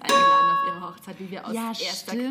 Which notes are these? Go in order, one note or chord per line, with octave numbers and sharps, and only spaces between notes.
C#5